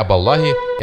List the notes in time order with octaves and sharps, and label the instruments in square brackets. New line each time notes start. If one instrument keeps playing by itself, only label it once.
[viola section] B4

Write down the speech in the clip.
об Аллахе и